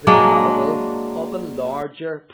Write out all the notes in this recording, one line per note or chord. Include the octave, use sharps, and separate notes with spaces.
F#3 G#3 A#3 D4